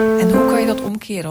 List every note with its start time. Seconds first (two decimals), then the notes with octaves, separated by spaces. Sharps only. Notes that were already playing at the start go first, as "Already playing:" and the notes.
Already playing: A3
0.34 C4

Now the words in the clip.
En hoe kan je dat omkeren?